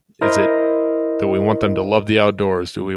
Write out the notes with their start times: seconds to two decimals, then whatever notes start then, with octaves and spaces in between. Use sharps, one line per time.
0.21 E4 A#4 C5 D#5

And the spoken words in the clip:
Is it do we want them to love the outdoors? Do we